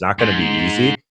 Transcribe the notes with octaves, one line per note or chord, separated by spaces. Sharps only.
G#2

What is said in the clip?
not going to be easy.